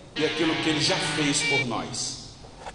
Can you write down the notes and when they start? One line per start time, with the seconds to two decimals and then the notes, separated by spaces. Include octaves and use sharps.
0.17 A#3 F4
0.42 D2 C#3
0.88 D#3 D4
1.41 A#4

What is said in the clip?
e aquilo que Ele já fez por nós.